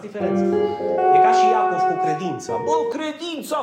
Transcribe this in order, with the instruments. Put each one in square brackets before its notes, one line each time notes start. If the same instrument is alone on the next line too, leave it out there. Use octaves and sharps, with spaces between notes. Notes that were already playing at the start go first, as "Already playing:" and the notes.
[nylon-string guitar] G3 F4 D5
G#4
[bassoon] F2
F#4
[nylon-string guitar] A#4